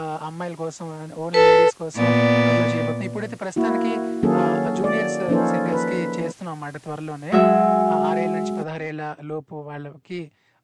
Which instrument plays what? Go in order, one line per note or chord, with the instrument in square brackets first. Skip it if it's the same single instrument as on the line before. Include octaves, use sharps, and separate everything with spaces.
[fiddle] A4 [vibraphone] B4
[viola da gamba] A#2 B3 D5
[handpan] A#3 E4 F#4
D#3 F#3 A#3 C#4 G#4 A4
D5
F3 A#3 C#4 D#4 A4 C5
B4
[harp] F#3 G#3 E5